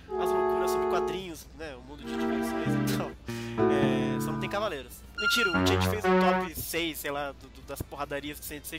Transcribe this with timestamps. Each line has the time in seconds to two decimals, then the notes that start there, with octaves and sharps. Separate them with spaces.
0.10 A3 F#4 G#4
1.97 A#3 E4 G4
2.65 C3 G#3 D4
3.28 A#2
3.58 A2 F#4
3.82 C#3 A3 D4
5.18 F6
5.54 F#2
6.04 F#3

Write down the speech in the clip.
as loucuras sobre quadrinhos, né? O mundo de diversões e tal. É, só não tem cavaleiros. Mentira, o Change fez um top 6, sei lá, do- do- das porradarias do Sensei,